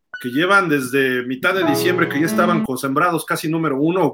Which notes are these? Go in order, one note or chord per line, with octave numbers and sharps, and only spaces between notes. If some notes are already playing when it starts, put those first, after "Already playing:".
F#6
B2 E3 F#3 E4 G#4
G3 A3